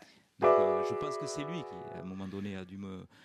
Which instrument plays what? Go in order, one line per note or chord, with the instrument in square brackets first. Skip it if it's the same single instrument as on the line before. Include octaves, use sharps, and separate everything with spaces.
[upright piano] F#4 G#4 B4 D5 E5 D6